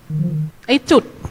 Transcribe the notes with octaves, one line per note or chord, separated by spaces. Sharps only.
D#3
F3
D#3